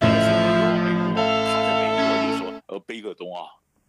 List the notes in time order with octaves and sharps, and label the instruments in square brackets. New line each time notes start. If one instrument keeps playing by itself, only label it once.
[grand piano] A1 A2 D#5 [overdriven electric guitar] F3 [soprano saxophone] E5
[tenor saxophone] A4 [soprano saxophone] E5 [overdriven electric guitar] F5
[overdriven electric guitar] C#4